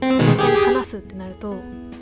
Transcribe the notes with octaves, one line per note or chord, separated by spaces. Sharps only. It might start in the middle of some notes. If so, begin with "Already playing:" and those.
C4
B2 D#3 G#3
G4 G#4